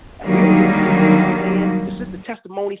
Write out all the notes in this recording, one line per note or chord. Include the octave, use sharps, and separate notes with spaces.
D3 D#3 F#3 G3 A#3